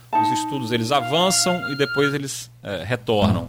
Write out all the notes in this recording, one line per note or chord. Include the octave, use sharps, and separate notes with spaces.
D#4 A5
F5
F6